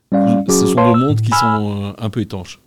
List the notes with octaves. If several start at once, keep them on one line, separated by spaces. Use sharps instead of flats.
G3 C#4 D5 F5
F#3 C#4 F#4 G#4 D6
B4 C#5 F5 A5 C6
E6
A2
G#5 B5 E6 F6